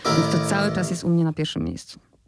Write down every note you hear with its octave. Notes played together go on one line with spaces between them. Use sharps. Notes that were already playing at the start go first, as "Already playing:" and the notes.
A1 D#3 E4 A#4 D6